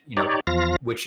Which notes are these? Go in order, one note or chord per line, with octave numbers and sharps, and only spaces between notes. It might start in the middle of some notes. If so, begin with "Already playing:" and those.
D#4 G4 C#5 D5
E2 F3 F4 F5 A#6